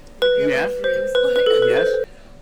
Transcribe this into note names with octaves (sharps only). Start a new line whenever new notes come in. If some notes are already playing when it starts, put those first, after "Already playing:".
B4
C5
B4
B4
A4
B4
C5